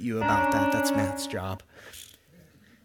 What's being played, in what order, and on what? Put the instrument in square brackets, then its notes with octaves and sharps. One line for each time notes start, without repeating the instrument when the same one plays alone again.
[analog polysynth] C#4 [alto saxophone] D4 [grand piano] A#5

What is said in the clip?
you about that. That's Matt's job.